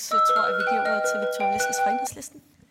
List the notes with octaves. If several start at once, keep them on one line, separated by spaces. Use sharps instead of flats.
D#5 E6
B4
F6
B4
F#6
G5
D#5 F6
B4
B4
G5
B4 F#6
G5